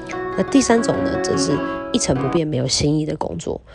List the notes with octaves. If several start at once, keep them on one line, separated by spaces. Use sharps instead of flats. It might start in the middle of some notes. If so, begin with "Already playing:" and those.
Already playing: B2 F#3 E4
F#4
G#4
F#4
E4
C#4
C#3 F#3 E4
F#4
C#4
C#4 E4
C#3 E3 G#3 B3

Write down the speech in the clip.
那第三种呢，则是一成不变、没有新意的工作，